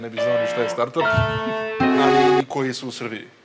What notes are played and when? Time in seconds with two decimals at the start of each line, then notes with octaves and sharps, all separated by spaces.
0.18 F3 D5
1.01 A4 E5 A#5 F6
1.80 C4 F#4 G#4 D#5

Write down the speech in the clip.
ne bih znao ni šta je startup, a ni, ni koji su u Srbiji.